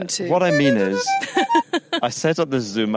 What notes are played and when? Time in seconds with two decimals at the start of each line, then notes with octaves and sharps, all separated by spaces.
0.48 D5
0.63 C#5
0.77 B4
0.91 B4
1.06 G5
1.34 G5
1.48 A#5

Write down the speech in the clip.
Into. What I mean is, I set up this Zoom.